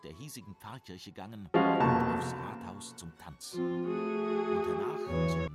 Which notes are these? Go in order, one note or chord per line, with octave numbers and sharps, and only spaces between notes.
F3 G3 G#3 C#4 F#4 F5
F1 B2 A#3 A5 C#6
F3 C4 F4
A3 F#4 G#4
E2 E3 C#5